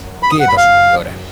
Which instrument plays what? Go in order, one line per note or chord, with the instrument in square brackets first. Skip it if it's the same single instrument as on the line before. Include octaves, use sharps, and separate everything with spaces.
[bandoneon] B5
D#6
F#5
B5
F5